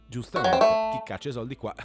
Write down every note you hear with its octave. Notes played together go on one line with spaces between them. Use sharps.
F#4
F#3
C4
A3